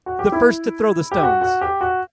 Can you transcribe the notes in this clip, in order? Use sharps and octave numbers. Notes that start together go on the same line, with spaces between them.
F#4
G4
E4
G4
F#4
F#4
G4
F#4